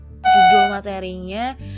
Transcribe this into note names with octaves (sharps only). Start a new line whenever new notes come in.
F#5